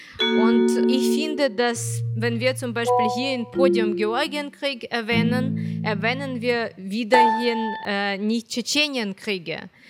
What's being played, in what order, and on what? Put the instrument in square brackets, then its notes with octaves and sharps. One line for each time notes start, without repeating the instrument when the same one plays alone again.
[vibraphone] A#3 F#4 A4
[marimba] A#2
B4 F#5 B5
G3 F4
[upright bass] A2 E3
[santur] A5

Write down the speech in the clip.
Und ich finde, dass wenn wir zum Beispiel hier im Podium Georgienkrieg erwähnen, erwähnen wir wiederhin äh, nicht Tschetschenienkriege,